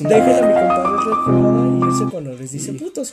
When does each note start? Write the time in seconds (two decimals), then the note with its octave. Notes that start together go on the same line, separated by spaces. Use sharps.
0.05 D#5
0.14 F3 C4 D#4 F5
0.27 D#5
0.43 D#5
0.56 F5
0.70 D#6
0.85 D6
0.98 D#6
1.12 D6
1.26 C3 F3 G#3 C4
1.82 D6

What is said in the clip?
una. dejen a mi compadre retrograda y irse cuando les dice putos.